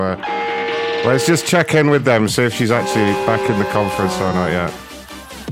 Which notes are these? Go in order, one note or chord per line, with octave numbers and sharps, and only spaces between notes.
A#4 G#5
G3 C5 G#5
F#3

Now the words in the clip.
uh, let's just check in with them, see if she's actually back in the conference or not yet.